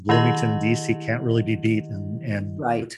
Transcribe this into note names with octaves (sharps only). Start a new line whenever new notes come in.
D#3 E4 G4 D#5